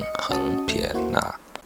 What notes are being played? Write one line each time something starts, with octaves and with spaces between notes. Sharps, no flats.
D#5 C#7
C#4 F#4 A5 D#6
D#2 A3
A#3 E4 F#4 C5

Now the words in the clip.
横、撇、捺、